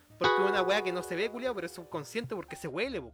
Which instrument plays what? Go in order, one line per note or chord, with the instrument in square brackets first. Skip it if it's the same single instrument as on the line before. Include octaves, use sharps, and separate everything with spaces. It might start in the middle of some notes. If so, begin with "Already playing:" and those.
[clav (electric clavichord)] F#4 G#4 B4 F#5